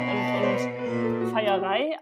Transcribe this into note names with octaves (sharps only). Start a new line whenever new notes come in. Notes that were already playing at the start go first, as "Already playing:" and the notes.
Already playing: B2 B5
G#5
A5
D#5
D5
C5
B4
B4
A#2 A#4
A4
F#4
F#4
G4